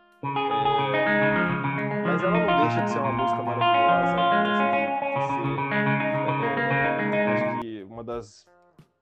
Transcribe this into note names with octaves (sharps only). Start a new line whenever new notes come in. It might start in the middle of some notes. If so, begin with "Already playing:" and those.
C#3
G#4
G#4
G#4
C#3
D#4
G#3
C#3
F3
C#3
C#3
G#3
G#3
F3
F3
D#4
F4
A#2
G#3
A#2
A#2
F4
A#2
A#2
F4
C#4
F3
C#4
F4
G#3
F4
C#4
C#4
C#4
C#4
C#3
C#3
C#3
C#3
G#3
C#3
D#4
C#3
C#3
A#3
A#3
C#3
D#4
G#3
D#4
A#2
A#2